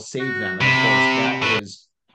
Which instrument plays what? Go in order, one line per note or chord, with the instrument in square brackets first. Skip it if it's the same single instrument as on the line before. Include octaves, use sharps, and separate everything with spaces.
[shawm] F#4
[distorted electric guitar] C3 [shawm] B5
[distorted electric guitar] A2 [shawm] B4